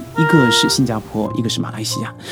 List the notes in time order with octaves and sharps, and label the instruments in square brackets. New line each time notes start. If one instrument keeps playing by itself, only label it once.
[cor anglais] A#4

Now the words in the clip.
一个是新加坡，一个是马来西亚。